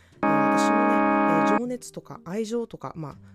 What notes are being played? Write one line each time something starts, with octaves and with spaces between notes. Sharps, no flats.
G#3 C#4 D#4